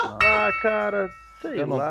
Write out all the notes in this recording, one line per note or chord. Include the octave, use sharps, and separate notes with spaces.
E6 A#6 C#7 E7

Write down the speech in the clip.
Ah, cara, sei Você não lá.